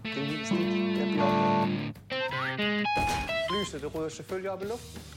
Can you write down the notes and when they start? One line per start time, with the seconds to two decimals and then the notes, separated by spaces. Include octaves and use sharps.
0.05 A3
0.51 G3 F4
1.17 A2 D3 A3 D4
2.11 C4
2.33 C3
2.59 G#3
2.86 G#5
3.29 E5
3.50 C6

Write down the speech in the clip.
Det er min stil. Jeg bliver opdaget. Lyset, det rydder selvfølgelig op i luften.